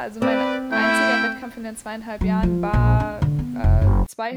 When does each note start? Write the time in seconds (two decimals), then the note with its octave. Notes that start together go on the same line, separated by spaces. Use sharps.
0.22 C4 B4 D5
0.72 A3 E4 G5
2.21 F#3
2.43 F3
2.74 A#1
3.00 D4
3.22 D3
3.39 B3
3.64 F1
3.82 F#1